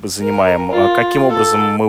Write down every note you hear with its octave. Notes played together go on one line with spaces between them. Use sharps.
A#4
F4
A4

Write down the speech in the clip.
занимаем? А каким образом мы